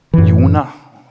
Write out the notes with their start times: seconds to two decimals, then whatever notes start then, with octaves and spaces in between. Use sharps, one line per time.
0.14 E3
0.18 F#2
0.22 A2